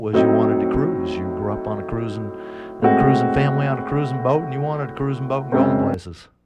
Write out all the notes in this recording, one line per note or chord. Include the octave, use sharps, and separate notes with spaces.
A2 F#3 C4 D#4
A2 G#3 C4 F#4
F#2 C#3 G#3 C4